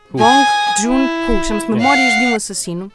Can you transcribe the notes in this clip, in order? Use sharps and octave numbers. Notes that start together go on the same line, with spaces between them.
G#5 D#6
E4
F5 F#5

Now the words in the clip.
Bong Joon-ho. Chama-se É. Memórias de um Assassino.